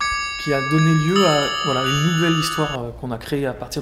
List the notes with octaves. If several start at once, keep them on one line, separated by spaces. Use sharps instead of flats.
D6 G#6 C#7
G#6
D#6 E6 A6 F7 F#7
F#6 F7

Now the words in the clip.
qui a donné lieu à voilà, une nouvelle histoire euh, qu'on a créée à partir